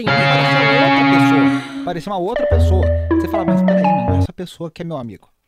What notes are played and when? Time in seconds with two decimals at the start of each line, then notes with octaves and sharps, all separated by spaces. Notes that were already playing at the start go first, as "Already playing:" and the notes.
0.08 C#4 F5
2.36 D5
2.52 E2
2.83 D5
3.11 E4
3.34 E5
3.48 F#3
3.68 D5
3.84 G#5
4.08 F#2